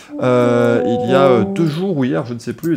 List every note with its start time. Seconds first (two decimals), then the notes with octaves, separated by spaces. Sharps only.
0.11 D4
0.43 C4
0.75 B3
1.06 F#3
1.37 G3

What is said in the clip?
il y a deux jours ou hier, je ne sais plus.